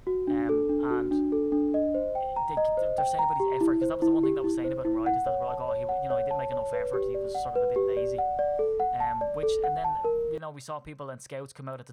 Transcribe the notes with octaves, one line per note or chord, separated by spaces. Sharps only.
F#4
D4
A4
D4
F#4
D4
A4
D4
D#5
C5
G5
A#5
D#5
C5
G5
A#5
G4
E4
C5
E4
G4
E4
C5
E4
F#5
C#5
A5
C#5
F#5
C#5
A5
C#5
B4
G4
D5
F#5
B4
G4
D5
F#5
D5
A4
F#5
A5
D5
A4
F#5
A5
A#4